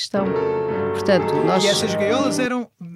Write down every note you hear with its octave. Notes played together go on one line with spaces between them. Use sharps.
F2 C#3 F#3 A3 A4
A#4
A4
G2 D3 F#3 A3
G4
G#4
F#2 D#3 F#3 A3 A4
G4
G#4
G#2 D#3 G#3 G4
D#4
D4
E3 G3 D4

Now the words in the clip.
estão. Portanto, nós... E essas gaiolas eram,